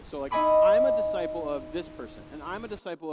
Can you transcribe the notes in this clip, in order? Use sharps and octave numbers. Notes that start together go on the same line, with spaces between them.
D#4 E4 D#5 G#5 B5 D6